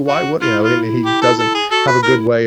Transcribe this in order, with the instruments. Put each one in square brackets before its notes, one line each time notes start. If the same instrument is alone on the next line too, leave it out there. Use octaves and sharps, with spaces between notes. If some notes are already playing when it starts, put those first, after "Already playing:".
[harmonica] F#4
[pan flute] E4 [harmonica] F4
[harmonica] F4
G4
A4
A4
G#4
[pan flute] F#4 [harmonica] A4
[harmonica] B4
[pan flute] E4 [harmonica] A#4